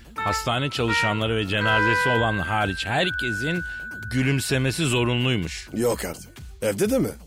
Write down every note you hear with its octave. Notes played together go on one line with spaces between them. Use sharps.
A4 E6
A#4 F6
B4 G6
F#6